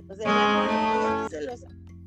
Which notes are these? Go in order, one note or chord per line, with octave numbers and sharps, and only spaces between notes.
G#3 C#4 C#5
D#4 D#5
A3
C#5
B4
C#4 C#5